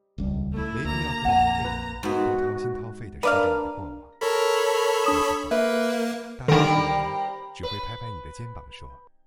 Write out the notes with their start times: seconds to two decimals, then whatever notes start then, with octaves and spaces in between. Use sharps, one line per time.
0.18 D#1 C#2 G3
0.52 A3 E4
0.85 D2 A#3 A#5
1.25 A#1 F2 F#5 G#5
1.64 B4
2.03 G#2 B3 F#4
3.23 A#3 D4 B4 D5 F5
4.21 A4 A#4 C#5 B5
5.04 D4 D#6 E7
5.51 A#3 B4 E5
6.48 D3 D#3 G3 C4 A#4
7.63 B4